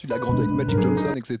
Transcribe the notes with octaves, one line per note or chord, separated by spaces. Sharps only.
B4
B2 G#3 D4
G#2 F#3 D4 A#4
G#4
G#4
D#4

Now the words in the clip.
Il a grandi avec Magic Johnson, etc.